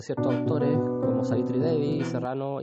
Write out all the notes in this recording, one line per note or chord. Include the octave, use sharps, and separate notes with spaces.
B2 D4
B2
B3
B2
B2 C4
B2
B2
E3